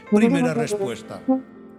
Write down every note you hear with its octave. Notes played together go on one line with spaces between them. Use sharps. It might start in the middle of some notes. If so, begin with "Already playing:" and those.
G#3
A#3
C#4
B3
A#3
G#3
G3
C4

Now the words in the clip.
Primera respuesta.